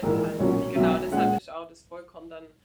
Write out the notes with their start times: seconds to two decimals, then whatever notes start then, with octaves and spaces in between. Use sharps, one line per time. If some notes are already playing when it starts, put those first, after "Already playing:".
0.03 A#1 G#2 E3 A#3 A#4
0.39 B1 A#2 F#3 A#3 C#4 C#5
0.75 B1 B2 F#3 E5
1.11 A#2 G#3 C#4 F#5